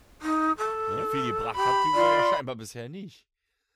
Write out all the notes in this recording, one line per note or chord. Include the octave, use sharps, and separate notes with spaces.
D#4
A4
G4 B5
F4 D5 C6